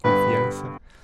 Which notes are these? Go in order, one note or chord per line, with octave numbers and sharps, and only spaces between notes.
G2 D3 G3 B3 B4